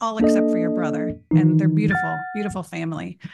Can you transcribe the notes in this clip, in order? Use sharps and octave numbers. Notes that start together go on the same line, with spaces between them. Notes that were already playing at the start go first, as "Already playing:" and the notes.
A#3 D4 A4 D#5
D#3 E3 D#4
F#5 F6 A6